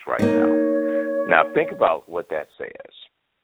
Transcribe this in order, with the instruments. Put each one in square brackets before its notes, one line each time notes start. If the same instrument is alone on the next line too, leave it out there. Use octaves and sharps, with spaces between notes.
[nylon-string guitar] A#3 D#4 [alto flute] C#5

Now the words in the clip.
right now. Now, think about what that says.